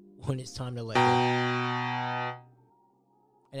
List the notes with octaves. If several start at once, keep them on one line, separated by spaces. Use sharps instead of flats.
B2 G5 A#5